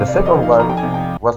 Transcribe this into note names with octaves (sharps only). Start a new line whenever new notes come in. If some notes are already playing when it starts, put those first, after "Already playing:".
Already playing: C3 F5
D5
F2
D#5
D#3 F5
F2 A#5
G5
G#5
C3
G5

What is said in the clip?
the second one was